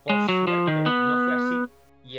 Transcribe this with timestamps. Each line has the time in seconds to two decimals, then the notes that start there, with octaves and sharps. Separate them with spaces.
0.10 G#3
0.29 F#3
0.47 F3
0.67 D#3
0.86 B3